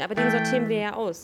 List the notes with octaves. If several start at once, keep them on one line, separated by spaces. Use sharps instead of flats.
E3 A3 G5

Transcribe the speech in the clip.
Aber den sortieren wir ja aus.